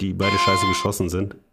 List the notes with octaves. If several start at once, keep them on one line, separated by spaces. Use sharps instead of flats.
F4 C6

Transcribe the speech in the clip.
die beide scheiße geschossen sind.